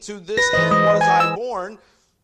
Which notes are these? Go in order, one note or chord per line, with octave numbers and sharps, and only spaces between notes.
B4 A#6
E3 C5 D#5
G#3 D#5
G#5
E6